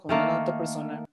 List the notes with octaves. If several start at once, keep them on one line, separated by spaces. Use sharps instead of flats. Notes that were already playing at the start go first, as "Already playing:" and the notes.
D#3 A3 A#3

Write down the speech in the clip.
con una otra persona